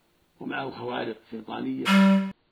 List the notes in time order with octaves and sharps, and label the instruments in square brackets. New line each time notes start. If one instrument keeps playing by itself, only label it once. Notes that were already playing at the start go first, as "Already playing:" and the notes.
[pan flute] G3